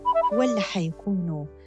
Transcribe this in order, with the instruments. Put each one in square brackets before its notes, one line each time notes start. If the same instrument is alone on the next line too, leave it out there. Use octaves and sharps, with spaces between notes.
[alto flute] B5
E5
B5
D5